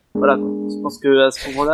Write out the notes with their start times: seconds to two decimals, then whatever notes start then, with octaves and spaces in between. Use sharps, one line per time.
0.15 G#3 A#3 B3 D4 G#4